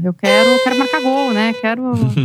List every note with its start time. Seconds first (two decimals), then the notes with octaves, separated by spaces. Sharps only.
0.25 C5
0.70 B4
1.15 B4